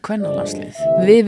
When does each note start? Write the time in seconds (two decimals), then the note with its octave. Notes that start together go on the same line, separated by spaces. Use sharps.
0.20 G2 D3 F3 G#3 D5
0.76 D2 C3 E3 E5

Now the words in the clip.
kvennalanslið? Við